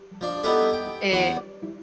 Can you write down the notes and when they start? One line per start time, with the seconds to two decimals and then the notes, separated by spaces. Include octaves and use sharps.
0.21 F3 D4
0.43 B3 D#4 E4 G4 A4 B4
0.73 G5
1.13 E2 F#4